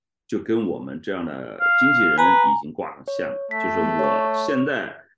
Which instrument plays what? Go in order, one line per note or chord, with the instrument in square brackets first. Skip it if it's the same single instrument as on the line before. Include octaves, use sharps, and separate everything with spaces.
[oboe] F5
[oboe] B4 [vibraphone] G#5 A#5
[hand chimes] C#5
[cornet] A3 [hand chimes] B6
[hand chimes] C#5 C#6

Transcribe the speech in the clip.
就跟我们这样的经纪人已经挂上线了。就是我现在